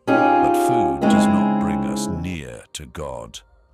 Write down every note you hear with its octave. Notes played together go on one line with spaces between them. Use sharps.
C#4 D#4 F4 G4 G#4
C#3 G#3 C4 D#4 E4